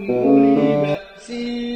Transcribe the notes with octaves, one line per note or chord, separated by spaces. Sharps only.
B2
C#3
D3